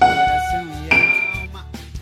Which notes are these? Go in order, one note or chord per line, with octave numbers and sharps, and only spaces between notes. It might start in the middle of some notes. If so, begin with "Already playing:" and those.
F#5
D7